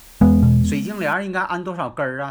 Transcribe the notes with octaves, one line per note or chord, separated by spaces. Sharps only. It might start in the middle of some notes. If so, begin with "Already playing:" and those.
E2 G#3 B3
B2